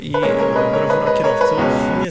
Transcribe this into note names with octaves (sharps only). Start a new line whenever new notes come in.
B4
A#2 G#3 C#4 A#4 C#5
A#4 C#5
B4 D#5
A#4 C#5
B4 D#5
B4 D#5
A#4 C#5
B4
C#2 B2 G#3 C#4